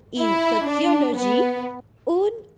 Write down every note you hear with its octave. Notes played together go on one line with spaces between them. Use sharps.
E4
D4
B3